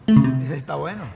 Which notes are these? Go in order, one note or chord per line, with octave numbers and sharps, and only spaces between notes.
A3
C#3
C3